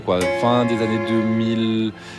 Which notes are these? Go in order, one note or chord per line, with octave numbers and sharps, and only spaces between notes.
C#4 F4 C#5